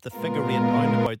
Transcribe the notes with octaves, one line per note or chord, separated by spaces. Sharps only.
A#2 G#3 B3 F4 A#4